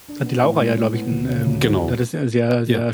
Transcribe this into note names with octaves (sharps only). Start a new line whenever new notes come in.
D4
B3
A2
G#3
A2
B3
D2
C#3
D2
F#3